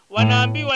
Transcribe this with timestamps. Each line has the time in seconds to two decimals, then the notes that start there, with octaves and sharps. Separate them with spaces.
0.19 A2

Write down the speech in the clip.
wanaambiwa